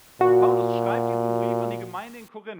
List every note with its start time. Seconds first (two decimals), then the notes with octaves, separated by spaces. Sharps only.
0.21 A#2 F#4